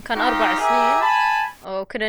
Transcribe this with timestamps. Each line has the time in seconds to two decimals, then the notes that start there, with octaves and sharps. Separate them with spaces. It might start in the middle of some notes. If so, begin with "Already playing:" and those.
0.15 C4 D#4 F4 G4
0.59 G4 G#4 A#4 E5
1.02 G#5 A5 B5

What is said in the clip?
كان أربع سنين وكنا